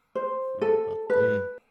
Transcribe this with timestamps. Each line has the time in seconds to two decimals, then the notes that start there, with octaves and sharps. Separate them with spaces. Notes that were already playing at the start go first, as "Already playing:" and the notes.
0.15 C5
0.61 A4
1.10 B4